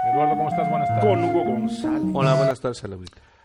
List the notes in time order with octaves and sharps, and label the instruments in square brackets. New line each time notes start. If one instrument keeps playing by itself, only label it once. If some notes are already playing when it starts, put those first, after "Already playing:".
Already playing: [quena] F#5
[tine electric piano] D4
G#3
[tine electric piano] F3 [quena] F5
[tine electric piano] G#3
A2
C#4
F4
A3
A#3
D#4
F#3
[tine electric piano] D3 [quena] E5